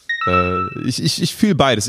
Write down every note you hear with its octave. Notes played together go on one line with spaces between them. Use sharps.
A#6
E6
E6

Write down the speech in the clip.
da, ich ich, ich fühle beides.